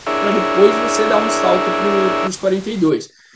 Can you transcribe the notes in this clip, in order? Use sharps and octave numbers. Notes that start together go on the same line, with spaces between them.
D4 E4 G#4 A#4 C#5 E5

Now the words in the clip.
para depois você dar um salto para os 42.